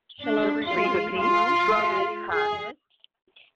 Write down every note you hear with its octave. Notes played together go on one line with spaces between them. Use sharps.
D4
F4
F4
G#4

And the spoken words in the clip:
Shalom, Reva Shalom, P. Hama, Shlomi Khan.